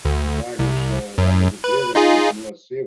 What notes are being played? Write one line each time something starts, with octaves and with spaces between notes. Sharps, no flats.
D2
C2
F#2
B4
D#4 F4 G#4